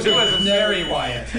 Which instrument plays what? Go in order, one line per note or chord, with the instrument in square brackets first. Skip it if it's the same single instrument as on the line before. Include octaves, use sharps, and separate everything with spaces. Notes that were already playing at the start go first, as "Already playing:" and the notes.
[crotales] F#7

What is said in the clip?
she was Never very white.